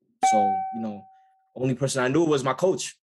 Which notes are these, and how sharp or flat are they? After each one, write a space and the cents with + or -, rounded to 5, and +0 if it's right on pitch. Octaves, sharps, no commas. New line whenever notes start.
G5 -45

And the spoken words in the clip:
so you know, only person I knew was my coach.